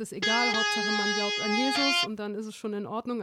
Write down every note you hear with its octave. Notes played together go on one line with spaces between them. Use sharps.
G#4
G#4
F4